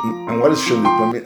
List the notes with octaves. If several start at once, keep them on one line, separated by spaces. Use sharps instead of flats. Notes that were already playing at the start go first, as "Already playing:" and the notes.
Already playing: A#5 D6
F3
C4
C4
F3
F3 G5 C6